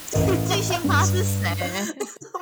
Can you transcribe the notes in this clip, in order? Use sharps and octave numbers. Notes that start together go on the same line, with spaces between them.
A1 A#4 D#5
G2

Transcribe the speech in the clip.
静心发是谁？